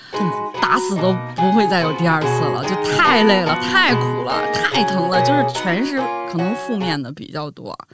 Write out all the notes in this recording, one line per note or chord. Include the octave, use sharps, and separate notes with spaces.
G#3 D#4 F#4 B4
F#3 B3 F#4 B4
B2 A#3 D#4
C#3 F#3 C#4 G#4
C#3 F3 B3 F#4
B2 G#3 C#4 F#4
D#3 G#3 D#4 G#4
F3 B3 F#4 A#4
F3 B3 F#4
B2 G#3 B3
A#3 D#4 G#4
C#3 F#3 C#4
B2 A#3 C#4 G#4
F#3 B3 D#4
A#3 C#4 F4
F#3 C#4 F#4
C#3 F#3 C#4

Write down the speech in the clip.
痛苦。打死都不会再有第二次了，就太累了、太苦了、太疼了，就是全是可能负面的比较多。